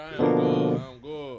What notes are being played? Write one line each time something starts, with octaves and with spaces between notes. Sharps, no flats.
B2 D3 F3 A#3